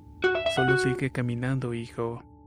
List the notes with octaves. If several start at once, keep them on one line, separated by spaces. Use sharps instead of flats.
F#4
E5
E5
F#5
F#4